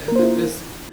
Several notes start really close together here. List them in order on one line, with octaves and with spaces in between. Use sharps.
A#4 A#3 C5 F4 E4